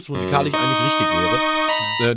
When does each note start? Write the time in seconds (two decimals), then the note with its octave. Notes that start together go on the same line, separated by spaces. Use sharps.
0.15 F#2
0.54 D#4 D#5 C#6
1.69 A#5 B5